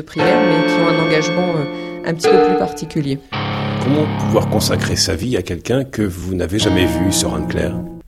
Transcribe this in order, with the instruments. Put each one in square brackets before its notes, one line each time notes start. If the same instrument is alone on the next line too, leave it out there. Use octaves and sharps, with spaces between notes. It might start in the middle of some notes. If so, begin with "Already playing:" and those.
[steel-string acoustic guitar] F3 F#3 A3 [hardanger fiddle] D4 C#6 [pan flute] C5
[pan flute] D4 [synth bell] A4 A#4 [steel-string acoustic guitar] F#5
[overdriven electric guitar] C#2 G#2
[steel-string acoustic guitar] F2 A#2 E3 D#4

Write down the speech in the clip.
prière, mais qui ont un engagement euh, un petit peu plus particulier. Comment pouvoir consacrer sa vie à quelqu'un que vous n'avez jamais vu, Sœur Anne-Claire